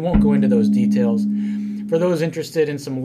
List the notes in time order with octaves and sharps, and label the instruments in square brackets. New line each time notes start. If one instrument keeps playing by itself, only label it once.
[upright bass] G#3 C#4